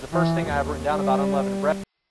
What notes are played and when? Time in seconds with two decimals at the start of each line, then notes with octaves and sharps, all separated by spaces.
0.12 E3
0.47 D#2
0.90 G3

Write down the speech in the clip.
The first thing I have written down about unleavened bread